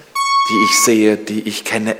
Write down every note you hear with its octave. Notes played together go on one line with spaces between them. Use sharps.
C#6